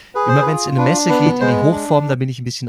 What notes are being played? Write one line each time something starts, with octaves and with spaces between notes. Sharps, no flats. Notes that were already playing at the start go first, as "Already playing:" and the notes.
G#4 B4
C5
F4 B4
D4 B4
B3 B4
G#3 C5
D4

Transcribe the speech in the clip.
Immer wenn es in eine Messe geht, in die Hochform, da bin ich ein bisschen